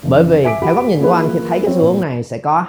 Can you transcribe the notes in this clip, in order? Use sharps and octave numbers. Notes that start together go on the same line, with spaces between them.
F1 C#3
E5 G#5 D6 B6 D7
F#4 G4 F#5 B5 D6
F3 A#3 E4 G#4 A#4 B4
C4 F#4 C#5
A#2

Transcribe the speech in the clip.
Bởi vì theo góc nhìn của anh khi thấy cái xu hướng này sẽ có